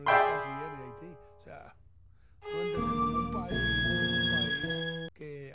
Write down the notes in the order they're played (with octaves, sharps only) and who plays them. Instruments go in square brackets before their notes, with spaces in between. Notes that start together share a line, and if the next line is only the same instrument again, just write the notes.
[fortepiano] G#4 D5 E5 G5 B5 C6
[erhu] G#4
[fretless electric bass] E1 A#3 [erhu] D6
[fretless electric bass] A#1 C#3 A3 [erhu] G#6
[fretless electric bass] E2 A#2 F3
E3